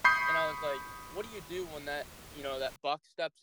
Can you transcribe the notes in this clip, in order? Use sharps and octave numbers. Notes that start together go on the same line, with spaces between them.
B5 C#6 D#6 G6 C7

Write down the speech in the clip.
and I was like, what do you do when that, you know, that buck steps